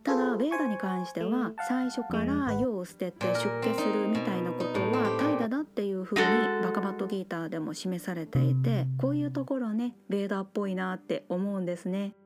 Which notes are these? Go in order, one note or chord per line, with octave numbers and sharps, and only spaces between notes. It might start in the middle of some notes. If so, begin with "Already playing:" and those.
F4 G#4 A4 B4 C5
C5 G#5 C#6
A3
F5 F#5 A5
F2 G#3
G#1 B4 F#5
A#2
A#4
C4
D#4
B2
D#4
A2
C4
G4
A#2
G#3 F#4 A4
C3